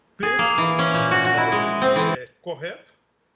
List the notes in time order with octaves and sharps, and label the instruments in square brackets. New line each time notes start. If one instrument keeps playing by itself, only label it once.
[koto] G#4
A#3
E3
C#4
A#2
F#4
F#4
E4
G#3
C4
E3